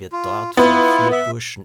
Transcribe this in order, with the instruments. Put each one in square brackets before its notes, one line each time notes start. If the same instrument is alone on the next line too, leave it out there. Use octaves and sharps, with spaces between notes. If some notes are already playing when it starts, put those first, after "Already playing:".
[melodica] F4
[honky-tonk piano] B3 [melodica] E4 F4
[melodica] E5